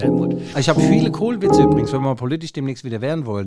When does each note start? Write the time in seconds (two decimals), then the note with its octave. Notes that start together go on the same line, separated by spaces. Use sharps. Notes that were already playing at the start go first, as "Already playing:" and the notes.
0.02 C3 F3 B3 D4 G#4
0.76 C2 C3 D#3
1.44 G4
1.49 D#2 D3 G3 C4 G#4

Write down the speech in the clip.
Helmut. Ich habe viele Kohlwitze übrigens, wenn wir politisch demnächst wieder werden wollen.